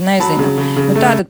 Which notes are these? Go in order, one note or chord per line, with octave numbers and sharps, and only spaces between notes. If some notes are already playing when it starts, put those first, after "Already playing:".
F#3 A5 B5
C#3
C#3
C#3
A3